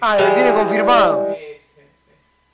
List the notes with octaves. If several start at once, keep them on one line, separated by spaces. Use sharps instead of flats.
E3 G3 G#3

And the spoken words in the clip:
Ah, lo tiene confirmado. Ese, ese.